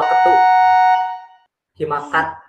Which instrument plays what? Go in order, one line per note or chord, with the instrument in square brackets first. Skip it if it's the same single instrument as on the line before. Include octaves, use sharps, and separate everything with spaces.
[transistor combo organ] F#5 A#5